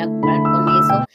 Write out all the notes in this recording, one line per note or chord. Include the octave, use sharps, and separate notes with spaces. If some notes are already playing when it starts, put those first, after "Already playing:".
Already playing: D3 A3 E4
D3 A3 E4 B5
E6
E6
B2 G5